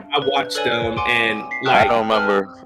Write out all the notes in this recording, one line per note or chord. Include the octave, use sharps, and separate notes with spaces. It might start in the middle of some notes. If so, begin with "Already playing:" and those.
B4
A4 B4 C#5 D5 G#5
F#5 G#5 C6 D6 D7
B6 C7
G5 A5 C#6 D#6 F6 F#6
A4 B4 G#5 A5 F6